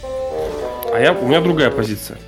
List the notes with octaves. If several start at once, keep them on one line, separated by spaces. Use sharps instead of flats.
C4
D#2
D2
B2
A#3
G3
F#2
C#3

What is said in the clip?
А я, у меня другая позиция.